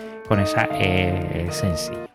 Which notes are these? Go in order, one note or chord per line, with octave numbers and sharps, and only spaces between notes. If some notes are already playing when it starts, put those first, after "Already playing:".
Already playing: A3
D#4 D#5
D3 F5
F3
A#3 D#5
F4